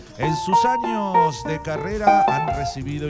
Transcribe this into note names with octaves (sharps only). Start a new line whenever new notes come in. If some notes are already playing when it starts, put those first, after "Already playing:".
F4 A5
A#4 A#5
F4 A5
A#4
D4
A4
D#4 G5
A5
A4
F5